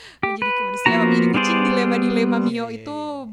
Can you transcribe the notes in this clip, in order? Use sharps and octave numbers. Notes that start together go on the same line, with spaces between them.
G4
B4
F3 A#3 B3 F#4 A#5
G3 B3 G#4 C5 D5